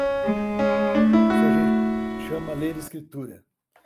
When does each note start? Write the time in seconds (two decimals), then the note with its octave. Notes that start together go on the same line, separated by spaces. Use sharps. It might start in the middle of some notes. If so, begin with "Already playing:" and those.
Already playing: C#4
0.24 G#3
0.59 C#4
0.95 A3 D4
1.13 E4
1.30 A3 F#4